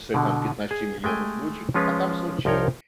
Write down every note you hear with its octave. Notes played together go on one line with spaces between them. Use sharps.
B2 D3
G#4
G#3 A3 G5 G#5
F3 G#3 C#4 F4 B4
C2 F3 A#4 C#5 G5